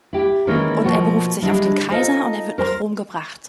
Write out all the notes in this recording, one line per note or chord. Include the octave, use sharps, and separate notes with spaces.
E4 G4
D#3 E3 G#3 A#3 C#4 E4
B2 F3 A#3 F#4
D3 G3 G#3 D4 E4
D#4 F4 A4 C5 D#5
A#4 C5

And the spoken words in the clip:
und er beruft sich auf den Kaiser und er wird nach Rom gebracht.